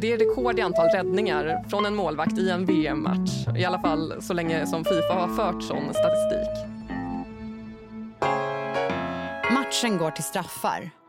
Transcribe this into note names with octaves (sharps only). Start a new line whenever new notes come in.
A4
F#4
E5
F#4
F#5
C6
A3
D#4
D#4
F#3
C2
A#2
G#5
D4
F#2
D5
A2
E2
D#5
F2
C#3 C#4 G#4 C5 E5 F5 G5 G#5
A#4 C#5 F#5
F2
G#4 B4 A#5 C#6 F6